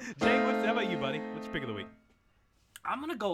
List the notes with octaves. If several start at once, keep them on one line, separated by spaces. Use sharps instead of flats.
A3 C4 D#4 D#5 F5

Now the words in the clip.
Jay, what's, how about you, buddy? What's your pick of the week? I'm gonna go.